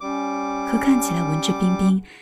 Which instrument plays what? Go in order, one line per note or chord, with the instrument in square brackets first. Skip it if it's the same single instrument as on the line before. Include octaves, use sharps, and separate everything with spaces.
[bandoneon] G3 D6 [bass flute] C#4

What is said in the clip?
和看起来文质彬彬、